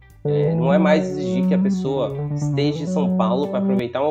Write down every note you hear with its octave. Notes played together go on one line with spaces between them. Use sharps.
D3
E3
F#3
G3
F#3
D3
D3
C#3
D3
D3
D3
C#3
D3
E3
F#3
G3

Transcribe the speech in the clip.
É, não é mais exigir que a pessoa esteja em São Paulo para aproveitar uma